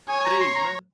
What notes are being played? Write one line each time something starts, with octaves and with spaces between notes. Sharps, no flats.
C#5 G#5
G#5
A#5
C6
A#5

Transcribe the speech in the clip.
três, né?